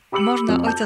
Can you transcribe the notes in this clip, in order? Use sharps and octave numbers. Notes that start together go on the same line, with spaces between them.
G4 B5 D6 E6 C#7 F#7
F2
A5 G6